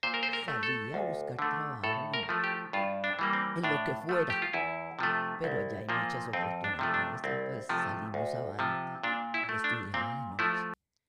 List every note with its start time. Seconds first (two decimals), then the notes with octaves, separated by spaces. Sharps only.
0.03 A#2 C5
0.14 A#4
0.23 C5
0.33 A#4
0.48 A3
0.63 A4
0.94 D2
1.39 D3 A3
1.84 A2 A4
2.14 A#4
2.29 F3 A3
2.44 G4
2.73 G2 F4
3.04 D4
3.19 E3 G3 A#3
3.33 C4
3.64 A2 D4
4.09 F3 A3
4.30 G4
4.42 F4
4.53 E2 E4
4.99 C3 F3 A3
5.44 C2
5.89 A#2 F3 A#3
6.33 F2 C4
6.64 D4
6.79 C3 F3 A3
6.94 D4
7.24 C2 C4
7.69 C3 F3 A3
8.14 D2
8.59 C3 F3
9.03 A#2 D4
9.34 E4
9.49 A3
9.64 D4
9.94 A#2 C4
10.39 F3 A3 E4